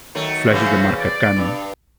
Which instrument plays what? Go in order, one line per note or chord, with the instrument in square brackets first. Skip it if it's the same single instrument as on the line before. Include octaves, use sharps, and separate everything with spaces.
[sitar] D#3 F#3 A3
[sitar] C#3 E3 A#3 [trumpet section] F#4 C5 E5
[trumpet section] D5
[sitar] G2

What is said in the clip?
flashes de marca Canon.